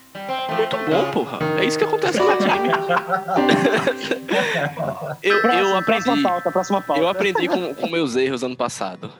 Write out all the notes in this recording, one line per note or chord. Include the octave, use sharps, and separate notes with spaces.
G3
C4
F3 A3
A3
C#3 F4 G#4
D#3
F#4 D5 B5
G4
C4 D4 G4
E6 G6 A6 B6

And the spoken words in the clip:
Muito bom, porra. É isso que acontece com o meu time. eu, Próximo, eu aprendi. Próxima pauta, próxima pauta. Eu aprendi com, com meus erros ano passado.